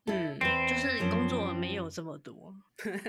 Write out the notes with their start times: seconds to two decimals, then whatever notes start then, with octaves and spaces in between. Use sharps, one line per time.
0.07 E4 A4
0.41 E2 C4 B4
0.99 F#2 F3 C#4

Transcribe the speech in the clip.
嗯，就是工作没有这么多。